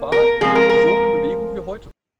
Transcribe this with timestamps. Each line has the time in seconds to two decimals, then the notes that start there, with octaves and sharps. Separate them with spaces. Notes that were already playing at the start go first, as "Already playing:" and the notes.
Already playing: A#3
0.12 A#4
0.41 F3 G#3 C4 G#4
0.55 A#4
0.69 A#4